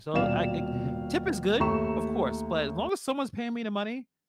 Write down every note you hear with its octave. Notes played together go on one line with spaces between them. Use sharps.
D#1 B2 D5 F5 E7
D#2 A3 E5 A#5 C#6 E7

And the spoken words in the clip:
So I, I- mm-hmm. tip is good, of course, but as long as someone's paying me the money,